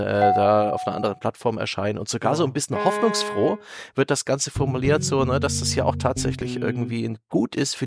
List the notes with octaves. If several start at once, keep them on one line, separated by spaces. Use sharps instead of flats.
F#5
G#3
G2 B2 D3
G2 C#3 E3 F#3
F2 C#3 A#3
F1 C3
B2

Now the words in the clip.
äh, da auf einer anderen Plattform erscheinen und sogar so ein bisschen hoffnungsfroh wird das Ganze formuliert, so, ne, dass das ja auch tatsächlich irgendwie gut ist für